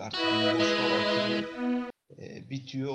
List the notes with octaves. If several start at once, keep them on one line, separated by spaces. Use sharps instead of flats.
E4 F#4 B4 D#5
G#3
B3